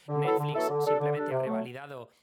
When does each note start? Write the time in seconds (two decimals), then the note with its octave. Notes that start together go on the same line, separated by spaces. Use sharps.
0.08 D3
0.23 F#3 B3 E4 A4
0.38 D3
0.54 F#3 B3 E4 A4
0.70 D3
0.84 G3 D4 A4
1.00 D3
1.15 G3 D4 A4
1.30 C3
1.46 F#3 A3